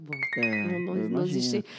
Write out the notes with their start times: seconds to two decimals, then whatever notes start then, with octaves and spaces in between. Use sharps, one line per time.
0.13 C#7
0.23 C7
0.33 A#6
0.43 D#7
0.53 B6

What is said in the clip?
bom. É, não, não, não existe.